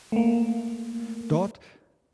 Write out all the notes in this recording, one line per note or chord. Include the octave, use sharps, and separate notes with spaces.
A3 A#3